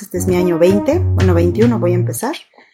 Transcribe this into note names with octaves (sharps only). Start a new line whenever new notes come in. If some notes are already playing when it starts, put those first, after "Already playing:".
F#2
D#4
F#2
A#2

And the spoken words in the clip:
Este es mi año 20. Bueno, 21 voy a empezar.